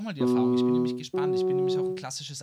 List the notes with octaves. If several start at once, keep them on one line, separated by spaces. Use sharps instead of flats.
B2
F#3